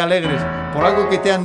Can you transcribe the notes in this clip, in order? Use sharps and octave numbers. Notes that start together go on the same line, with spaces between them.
F1 E2 C#4 F#7
G#4 C5 D#5 E5 F#5 C#6
F#3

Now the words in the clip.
alegres por algo que te han